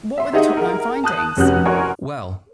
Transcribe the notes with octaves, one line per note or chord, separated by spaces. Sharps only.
E5 C6
D#4 G4 G#4 D#5 E5 F#5
G#4 A#4
A5 D#6 F#6
F1 C#4 F#4 G4 F#6
F#4 A#4 C#5 G#5 C6 C#6